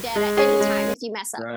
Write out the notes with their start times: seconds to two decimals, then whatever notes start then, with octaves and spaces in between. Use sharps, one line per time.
0.15 G#3
0.37 C#4 G#4
0.60 G#3